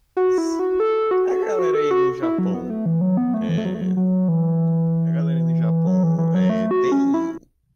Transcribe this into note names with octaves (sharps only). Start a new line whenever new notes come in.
F#4
E4
F#4
A4
F#4
A4
F#4
A4
F#4
E4
F#3
B3
A3
E3
F#3
B3
A3
E3
A3
F#3
A3
F#3
F#3
E3
F#3
E3
E3
F#3
A3
F#4
C#4
E4